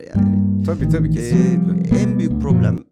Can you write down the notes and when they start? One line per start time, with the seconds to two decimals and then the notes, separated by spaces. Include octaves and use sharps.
0.14 G2 G3 A#3
0.79 A1 D#3
1.31 C3 F3 G3
1.91 B2 G3 A#3 B3
2.31 D2
2.50 F#2 A#2 F3 F#3